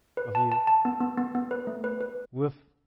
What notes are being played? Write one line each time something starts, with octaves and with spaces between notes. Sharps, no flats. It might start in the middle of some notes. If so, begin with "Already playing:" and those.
B4
A5
A5
A5
B3
B3
B3
B3
B4
A3
B4
B4